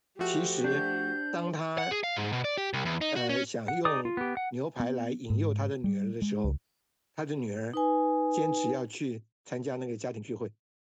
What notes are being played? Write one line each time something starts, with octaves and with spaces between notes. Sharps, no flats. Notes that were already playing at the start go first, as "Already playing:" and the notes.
F3 A3 F#4 G4
D4 C5 G6
F#5
G#4
F5
G#2
B2
D5
G4
C2
E2
D#4
F#4
C#4
F#5
D#4 G#4 D5 D6 D#6
F4
B3 G4
F#5
B3
G#2
G3
G#3
C#2
D#4 B4 G#5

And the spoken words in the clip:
其实当他呃想用牛排来引诱他的女儿的时候，他的女儿坚持要去参加那个家庭聚会。